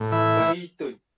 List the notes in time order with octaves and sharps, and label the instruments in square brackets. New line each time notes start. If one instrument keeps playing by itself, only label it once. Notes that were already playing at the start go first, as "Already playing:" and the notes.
Already playing: [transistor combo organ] A2
E3 E5